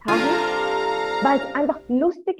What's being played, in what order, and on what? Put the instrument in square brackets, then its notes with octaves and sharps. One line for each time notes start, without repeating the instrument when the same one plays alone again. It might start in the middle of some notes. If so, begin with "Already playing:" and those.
[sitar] C3 G3 D4 [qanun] F4 G#5 [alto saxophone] A4 [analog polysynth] F5 A#5